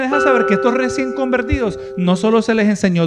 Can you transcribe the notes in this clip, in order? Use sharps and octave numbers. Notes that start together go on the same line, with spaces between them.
G4 C5 E6 F#6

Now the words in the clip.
deja saber que estos recién convertidos no solo se les enseñó